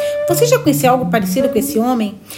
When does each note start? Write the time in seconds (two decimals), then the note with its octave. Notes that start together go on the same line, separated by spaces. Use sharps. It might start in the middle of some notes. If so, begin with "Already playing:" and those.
Already playing: D5
0.29 D3
0.65 D3
0.84 E3
1.02 F3
1.21 F#3
1.39 C4 C#5
1.57 C#4
1.69 D4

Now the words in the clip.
Você já conheceu algo parecido com esse homem?